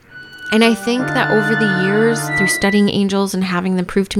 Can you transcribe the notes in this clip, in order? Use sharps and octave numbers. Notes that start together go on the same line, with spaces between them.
F#6
G3
D3 D#4 F4 F#6 A6
B6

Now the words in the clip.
And I think that over the years, through studying angels and having them prove to